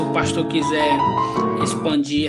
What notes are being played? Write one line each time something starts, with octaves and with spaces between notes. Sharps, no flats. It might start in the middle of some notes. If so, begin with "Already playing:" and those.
Already playing: C#3 E3 A3 A#5
B5
A#5
A#5
B5
C6
A2 F#3 A#3 C#6
D6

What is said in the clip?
o pastor quiser expandir